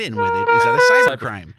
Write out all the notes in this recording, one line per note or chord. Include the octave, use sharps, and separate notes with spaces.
A#4
A#4
B4